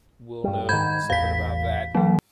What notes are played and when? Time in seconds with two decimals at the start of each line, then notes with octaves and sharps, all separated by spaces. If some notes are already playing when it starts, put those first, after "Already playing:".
0.44 G2 G3
0.69 G#2 D#3 B5 G6 G#6
1.10 A1 E2 F5 B6
1.95 E3 F#3 A#3